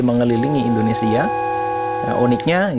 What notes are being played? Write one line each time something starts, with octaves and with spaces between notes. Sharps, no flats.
A2 F#4 B4 G#5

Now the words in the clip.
mengelilingi Indonesia Ya, uniknya